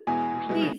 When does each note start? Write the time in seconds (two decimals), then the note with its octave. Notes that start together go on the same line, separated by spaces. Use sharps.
0.07 E2 B2 G#3 B3 E4 G#5
0.49 B2 G#3 B3 E4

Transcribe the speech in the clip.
Justamente.